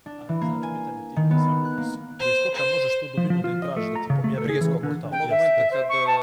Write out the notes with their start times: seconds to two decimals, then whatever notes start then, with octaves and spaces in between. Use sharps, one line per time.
0.06 D4
0.29 E3
0.41 A#3
0.63 G#5
1.16 D#3
1.31 B3
1.65 F#6
1.78 A#3
2.20 C5
2.55 C5
3.17 F3
3.30 F3
3.44 F4
3.62 D#5
3.77 A3
3.96 A#5
4.10 C#3
4.24 A3
4.38 A4
4.49 G#4
4.61 E3
4.83 D3
5.12 G5
5.30 E5
5.71 C5
5.89 C#6
6.07 A5